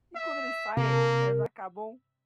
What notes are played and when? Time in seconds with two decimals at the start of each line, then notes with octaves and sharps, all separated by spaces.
0.15 E5
0.77 C3 A#3 A#4 A5